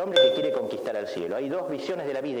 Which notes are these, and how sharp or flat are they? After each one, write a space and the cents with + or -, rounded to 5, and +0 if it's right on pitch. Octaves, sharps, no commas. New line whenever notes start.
C5 +0